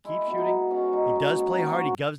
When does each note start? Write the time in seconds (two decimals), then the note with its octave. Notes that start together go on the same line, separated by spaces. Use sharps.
0.04 G#3 E4
0.27 B2 E4
0.38 D#4
0.49 G#3
0.71 B2 C#4
0.93 G#3 D#4
1.15 B2
1.37 G#2 A#3
1.54 C#4
1.59 F#3
1.70 F#4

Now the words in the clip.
keeps shooting. He does play hard. He does,